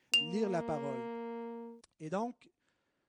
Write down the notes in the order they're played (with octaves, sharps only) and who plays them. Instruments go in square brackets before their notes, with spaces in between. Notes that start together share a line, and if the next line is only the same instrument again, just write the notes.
[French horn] A#3 [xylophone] F7